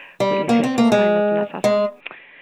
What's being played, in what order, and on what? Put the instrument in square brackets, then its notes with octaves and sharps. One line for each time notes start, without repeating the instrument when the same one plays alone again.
[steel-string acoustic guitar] G3
A#3
C4
A#3
G#3
G#3